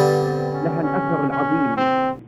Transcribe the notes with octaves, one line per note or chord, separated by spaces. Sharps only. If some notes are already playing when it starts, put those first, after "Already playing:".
Already playing: G2 D3 G3 B3
C4
C#4
C#4
C#4
C4